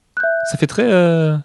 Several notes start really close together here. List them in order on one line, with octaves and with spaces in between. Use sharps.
F#6 G6 E5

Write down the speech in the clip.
Ça fait très